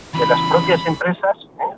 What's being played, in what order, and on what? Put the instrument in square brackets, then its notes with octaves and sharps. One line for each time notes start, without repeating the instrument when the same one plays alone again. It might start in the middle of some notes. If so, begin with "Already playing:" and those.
[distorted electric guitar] C#3 E3 [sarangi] B5